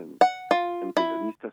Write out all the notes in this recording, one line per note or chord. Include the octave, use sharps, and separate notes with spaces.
F#5
F4
E4